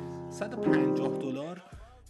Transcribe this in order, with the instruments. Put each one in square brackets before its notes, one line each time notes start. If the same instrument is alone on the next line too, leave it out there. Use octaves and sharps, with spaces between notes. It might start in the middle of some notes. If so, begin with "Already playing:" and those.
Already playing: [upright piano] F2 C#3
[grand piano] G#3
[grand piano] D#3 G3 [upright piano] F3 C4 D#4